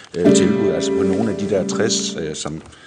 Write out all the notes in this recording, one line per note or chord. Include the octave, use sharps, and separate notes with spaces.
C#3 G3 A3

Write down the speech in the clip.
tilbud, altså på nogle af de der 60, som